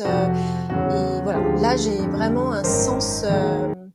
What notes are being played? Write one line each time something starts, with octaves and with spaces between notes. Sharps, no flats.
F2 C3 F3 F#4
E2 C#3 F#3 F#4
D2 D3 F3 G#3 F4 G4
F2 D3 G3
G#1 F#2 D#3 A#4 C5
D#2 D#3 G#3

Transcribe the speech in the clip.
Euh, et voilà, là, j'ai vraiment un sens euh,